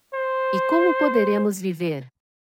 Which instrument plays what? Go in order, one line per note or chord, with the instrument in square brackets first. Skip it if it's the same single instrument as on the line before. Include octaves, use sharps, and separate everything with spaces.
[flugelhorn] C5